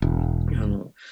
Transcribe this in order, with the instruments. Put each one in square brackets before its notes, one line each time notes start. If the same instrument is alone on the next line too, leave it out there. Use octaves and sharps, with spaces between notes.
[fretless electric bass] E1